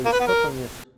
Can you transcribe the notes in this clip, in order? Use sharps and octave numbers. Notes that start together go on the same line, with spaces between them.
A#3
B4
B3
A#4